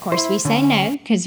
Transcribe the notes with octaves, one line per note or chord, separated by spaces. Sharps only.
E4 C5
D3 C#4